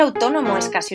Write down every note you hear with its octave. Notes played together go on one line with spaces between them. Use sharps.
G#4
A#2 F3 A#3 G#4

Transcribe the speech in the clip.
autónomo es casi